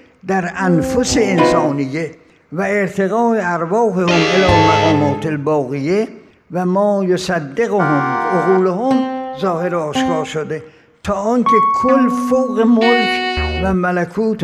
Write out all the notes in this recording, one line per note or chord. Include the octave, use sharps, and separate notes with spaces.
C4
B2 C4
D#4 F4 B4
D4 G4 G#4 D#5 F5
G#2 G#3 G#4 A4 A5
A#3 F4 G4 A#4 F#5
C4
C4
C#6
B3
F#4
D#2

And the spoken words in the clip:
در انفس انسانیه و ارتقاء ارواحهم الى المقامات الباقیه و ما یصدقهم عقولهم ظاهر آشکار شده تا آنکه کل فوق ملک و ملکوت